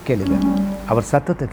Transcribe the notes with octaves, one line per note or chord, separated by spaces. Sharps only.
C#4
G3
C#4
G3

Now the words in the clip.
கேளுங்கள். அவர் சத்தத்தை